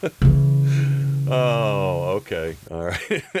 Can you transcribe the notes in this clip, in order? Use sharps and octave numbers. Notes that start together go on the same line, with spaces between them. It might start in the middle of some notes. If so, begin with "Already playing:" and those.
C#3 E3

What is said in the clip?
oh, okay, all right.